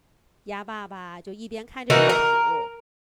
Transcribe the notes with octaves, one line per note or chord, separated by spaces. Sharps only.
E3 D#4 F#4 A#4
A#4